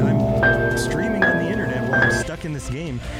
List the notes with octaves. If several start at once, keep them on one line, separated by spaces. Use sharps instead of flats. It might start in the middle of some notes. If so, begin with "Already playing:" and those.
Already playing: C2 A#2 G#3
G6
G#6
G6
G#6